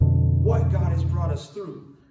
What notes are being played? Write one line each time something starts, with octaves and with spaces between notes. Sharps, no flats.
F2 B2 D3